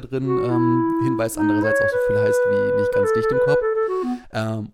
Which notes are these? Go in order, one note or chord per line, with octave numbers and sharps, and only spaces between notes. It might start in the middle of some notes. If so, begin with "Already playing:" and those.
F#4
E4
D#4
C#5
B4
B4
A4
A4
B4
B4
A4
A4
F#4
B3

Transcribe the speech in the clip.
drin ähm, hinweist, andererseits auch so viel heißt wie nicht ganz dicht im Kopf. Ähm,